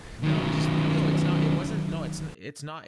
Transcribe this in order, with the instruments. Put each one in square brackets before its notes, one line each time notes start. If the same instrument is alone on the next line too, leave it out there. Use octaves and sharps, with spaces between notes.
[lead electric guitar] D#3 F#3